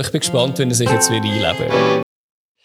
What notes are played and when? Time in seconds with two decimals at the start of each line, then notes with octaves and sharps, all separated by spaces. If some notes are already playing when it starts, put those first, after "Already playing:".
0.20 F3
0.86 C4 F#4 A4
1.27 G#4 C5
1.70 A#2 E3 G3 C#4 F#4 B4